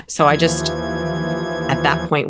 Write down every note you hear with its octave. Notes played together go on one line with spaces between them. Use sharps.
D#2 E3 F3 G#6